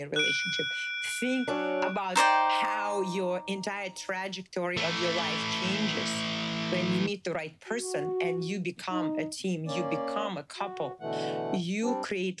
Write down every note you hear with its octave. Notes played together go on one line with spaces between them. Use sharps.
F#6 D7
F#3 C#4 D4
D#4 C5 D5 G5
E3 A3
F#4
D#4
A#3 C#4 D5
F#4
B2 D3 E3 A3 F#5
G3 C4 D4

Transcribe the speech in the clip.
of relationship think about how your entire trajectory of your life changes when you meet the right person and you become a team you become a couple you create